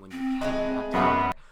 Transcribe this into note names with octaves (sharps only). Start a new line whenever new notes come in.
C4
G#3 A3 B4 D#5
F#2 B3 E5 F#5